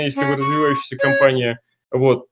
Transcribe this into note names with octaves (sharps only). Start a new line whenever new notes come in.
C#4
C#6
C#5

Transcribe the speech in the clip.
если вы развивающаяся компания– вот.